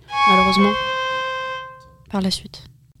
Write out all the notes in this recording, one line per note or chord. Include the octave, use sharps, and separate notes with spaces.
G#5 C#6
C5